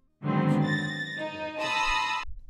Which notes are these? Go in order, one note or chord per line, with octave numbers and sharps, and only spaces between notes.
G#2 D3 D#3 F#3 B3 C4
A6 A#6
D#4
A5 B5 C6 D#6 E6 A#6